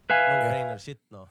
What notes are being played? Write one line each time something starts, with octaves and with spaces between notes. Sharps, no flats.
B4 E5 F5 G#5